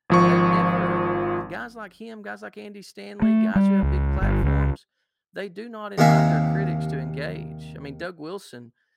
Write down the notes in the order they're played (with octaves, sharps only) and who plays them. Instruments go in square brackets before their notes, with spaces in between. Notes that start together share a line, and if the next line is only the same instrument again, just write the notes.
[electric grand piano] G#1 F3 C#6
[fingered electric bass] A3
G3
C#2
G1
C#2
[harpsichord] D#2 C3 D#3 A#3 E5 G#5